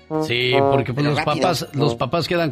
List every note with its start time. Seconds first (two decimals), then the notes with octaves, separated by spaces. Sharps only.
0.11 D#3
0.52 C#3
1.36 C3
1.78 A#2